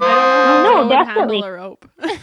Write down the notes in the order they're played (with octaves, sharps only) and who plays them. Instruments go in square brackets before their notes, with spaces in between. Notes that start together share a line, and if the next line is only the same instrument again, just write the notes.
[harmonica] C5 D#6